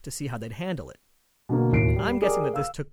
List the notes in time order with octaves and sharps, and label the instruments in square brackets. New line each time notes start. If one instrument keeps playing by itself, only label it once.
[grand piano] B2 D3 A#3
D1 D#2 D#3 E4 C7 D7
G3
G4 G#4 A#4 D5 D#5 D6
F5 E6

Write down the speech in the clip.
to see how they'd handle it. I'm guessing that this took